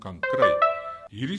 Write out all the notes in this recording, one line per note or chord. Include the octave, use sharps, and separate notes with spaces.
C5
D5
E5